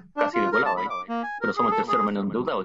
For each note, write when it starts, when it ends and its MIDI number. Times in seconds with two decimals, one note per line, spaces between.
0.17 0.28 62
0.34 0.50 65
0.52 0.62 70
0.65 0.73 81
0.77 0.86 83
0.90 1.01 86
1.09 1.22 58
1.23 1.38 80
1.41 1.50 70
1.57 1.70 68
1.71 1.82 69
1.88 2.06 68